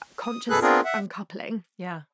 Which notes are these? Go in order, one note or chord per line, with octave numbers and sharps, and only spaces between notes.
D#6
F#2 B2 G#4 A4 B4 F#6
B3 C4 D4 F4 G#4 A#4
E5 F#5